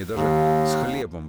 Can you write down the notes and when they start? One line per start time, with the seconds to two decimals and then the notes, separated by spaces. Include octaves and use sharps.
0.15 D#2